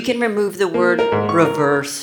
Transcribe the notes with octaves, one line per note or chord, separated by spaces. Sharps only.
A#3
A#4
G#2
C#6
A#4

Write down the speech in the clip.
can remove the word reverse